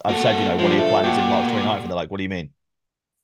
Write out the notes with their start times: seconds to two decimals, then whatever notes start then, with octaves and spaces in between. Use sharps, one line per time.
0.09 A#3 F#4 A4 F#5
0.59 F3 G#3 D4
0.78 A3 A4
1.03 A#2 F#4 G4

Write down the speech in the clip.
I've said, you know, what are your plans in March 29th? And they're like, what do you mean?